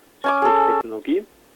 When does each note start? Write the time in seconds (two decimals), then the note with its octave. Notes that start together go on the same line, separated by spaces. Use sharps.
0.24 C#4 G#5 D6
0.42 G#4 A4